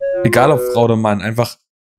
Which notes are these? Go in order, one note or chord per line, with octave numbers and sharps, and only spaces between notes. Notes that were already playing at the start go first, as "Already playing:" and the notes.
Already playing: C#5
F4
B4 C6
F#4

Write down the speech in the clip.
egal ob Frau oder Mann, einfach